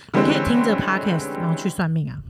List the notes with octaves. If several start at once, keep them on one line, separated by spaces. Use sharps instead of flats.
D3 E3 G3 G#3 C4 C#4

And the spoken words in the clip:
你可以听着 podcast，然后去算命啊。